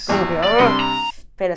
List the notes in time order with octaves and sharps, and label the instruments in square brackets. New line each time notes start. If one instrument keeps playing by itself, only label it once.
[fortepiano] A#1 E2
[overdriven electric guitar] D5
[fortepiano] C3 G3 D4 [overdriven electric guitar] C6
[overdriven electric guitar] A#5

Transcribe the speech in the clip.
como que. Ah. Pero